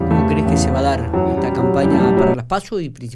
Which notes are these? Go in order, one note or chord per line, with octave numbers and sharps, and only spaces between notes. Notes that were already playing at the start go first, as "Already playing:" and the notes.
Already playing: E2 C#3 E3 G3
A3
E2 C#3 E3
F#2 E3 F#3
G3
F#3
F#2 E3 G3
A3
G3
F#3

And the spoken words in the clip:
¿Cómo crees que se va a dar esta campaña para las PASO y,